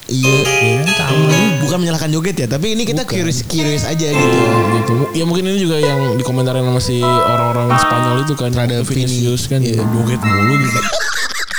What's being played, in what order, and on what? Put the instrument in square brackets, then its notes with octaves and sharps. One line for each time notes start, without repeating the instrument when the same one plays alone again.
[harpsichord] C2 C5 D#6
G4 G#4 D#5 F5
G#4 E5 G#5 A5
C3 D#3
B3 C#4 C#5
D#4
[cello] G#2 F4 [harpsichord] C4 A4 C5
[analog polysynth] B4
[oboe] E5 [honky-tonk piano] B5
[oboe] D#4 [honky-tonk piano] G5 C#6 E6
[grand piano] C#2 A2
[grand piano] G#2 [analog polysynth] E6 A#6 C7